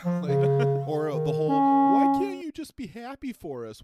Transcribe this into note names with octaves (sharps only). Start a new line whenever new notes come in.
F3
C#3
D#3
C#4